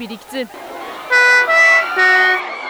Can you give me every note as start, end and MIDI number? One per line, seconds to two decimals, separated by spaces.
1.11 1.42 71
1.49 1.79 76
1.97 2.34 66